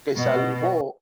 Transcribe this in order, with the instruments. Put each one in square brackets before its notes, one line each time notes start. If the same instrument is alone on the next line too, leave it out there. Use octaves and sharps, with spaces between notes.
[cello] B2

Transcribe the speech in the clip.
que salvó